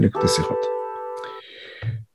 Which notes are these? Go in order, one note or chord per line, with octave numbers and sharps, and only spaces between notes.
G4 A4 B4